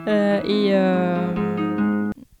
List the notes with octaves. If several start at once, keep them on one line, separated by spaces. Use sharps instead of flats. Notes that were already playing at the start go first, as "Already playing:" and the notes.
Already playing: E3
D#4
E3
C4
C4
G#2
G#2
G#2
D#4
G#3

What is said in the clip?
Euh, et, euh,